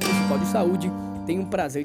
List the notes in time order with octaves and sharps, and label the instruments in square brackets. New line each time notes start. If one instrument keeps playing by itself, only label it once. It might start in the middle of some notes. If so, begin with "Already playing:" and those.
[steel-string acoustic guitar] G2 A#3 G5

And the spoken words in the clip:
Municipal de Saúde, tem o prazer